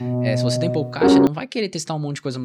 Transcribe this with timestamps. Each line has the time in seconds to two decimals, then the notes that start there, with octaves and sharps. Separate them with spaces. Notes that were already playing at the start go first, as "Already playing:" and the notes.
Already playing: B2
1.01 G3 C#4 F#4 A#4